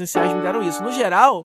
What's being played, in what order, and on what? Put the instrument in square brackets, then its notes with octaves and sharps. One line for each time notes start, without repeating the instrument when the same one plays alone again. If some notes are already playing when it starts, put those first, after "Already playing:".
[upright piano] D4 F#4 A4 F#5 G#5